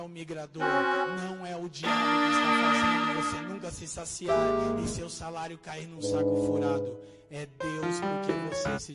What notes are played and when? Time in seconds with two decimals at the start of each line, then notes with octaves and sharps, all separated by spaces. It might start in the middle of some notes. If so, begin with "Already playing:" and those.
0.60 C4 C#4 F#4
1.84 A#3 D4 D#6
4.28 G#1 G#3 A#3 G4 E5
5.99 G#2 D4 B4
7.60 C5
7.83 F3
8.02 G3
8.29 E3
8.52 C#5
8.65 C#2